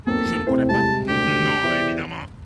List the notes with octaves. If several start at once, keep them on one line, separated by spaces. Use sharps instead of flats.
B1 A#3 C4 A4
F1
A2 C3 C4 C5
C3 G3 G#3 A5
D2 G4
E2 E4 C5 D5